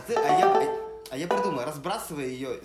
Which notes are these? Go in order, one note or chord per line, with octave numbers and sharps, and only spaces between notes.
A4
F#4
G4
A4
B4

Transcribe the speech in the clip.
ты, а я а я придумал, разбрасывая ее